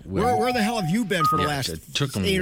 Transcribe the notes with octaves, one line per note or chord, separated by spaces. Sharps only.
F#5
D#6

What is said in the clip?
Where, where the hell have you been for the Yeah, last it took them eight